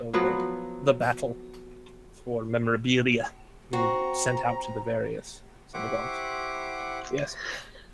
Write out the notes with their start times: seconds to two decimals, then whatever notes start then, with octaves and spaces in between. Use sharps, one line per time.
0.13 F3 F#3 B3 F#4
3.73 C4 F#4 A#5
5.74 E4 G4 C5 F#5 C#6 D6